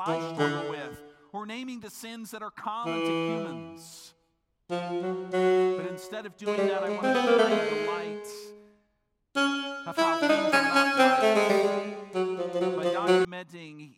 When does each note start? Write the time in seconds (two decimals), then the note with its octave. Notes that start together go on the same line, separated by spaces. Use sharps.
0.07 E3
0.38 D3
2.85 E3
4.71 F3
5.02 F#3
5.33 F#3
6.47 G#3
6.57 G3
6.88 G#3
7.03 C4
7.14 B3
7.27 A#3
7.38 A3
7.50 G#3
9.36 C#4
9.98 E4
10.22 D4
10.29 D#4
10.53 C#4
10.75 C#4
10.99 C4
11.22 A3
11.36 G#3
11.49 G3
11.63 G#3
12.15 F#3
12.38 F3
12.55 F3
12.61 F#3
12.85 F3
13.08 F#3